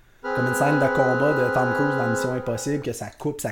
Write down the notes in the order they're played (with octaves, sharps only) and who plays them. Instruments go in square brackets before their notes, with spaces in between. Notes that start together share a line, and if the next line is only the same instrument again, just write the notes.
[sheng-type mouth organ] C4 G#4 B4 B5 F6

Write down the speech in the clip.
Comme une scène de combat de Tom Cruise dans Mission Impossible, que ça coupe, ça